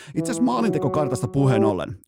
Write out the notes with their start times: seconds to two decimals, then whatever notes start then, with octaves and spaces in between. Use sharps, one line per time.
0.17 E3
0.57 F#3
1.37 G3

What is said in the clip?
Itse asiassa maalintekokartasta puheen ollen.